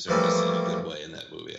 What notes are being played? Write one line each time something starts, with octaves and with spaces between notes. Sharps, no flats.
F2 E3 G3 A3 A#3 C#4